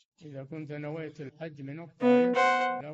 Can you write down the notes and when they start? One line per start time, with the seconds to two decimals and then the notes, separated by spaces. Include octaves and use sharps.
2.01 B3
2.35 C5 F#5